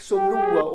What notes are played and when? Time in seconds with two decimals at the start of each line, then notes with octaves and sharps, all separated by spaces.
0.11 G4
0.31 G4
0.42 G#4